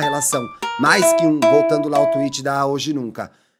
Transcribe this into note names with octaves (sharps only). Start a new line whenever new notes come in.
A5
D6
A#4
B4
E4
E4
E4